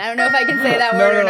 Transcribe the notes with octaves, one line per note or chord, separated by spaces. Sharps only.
F6 A#6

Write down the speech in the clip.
I don't know if I can say that no, word no, or no.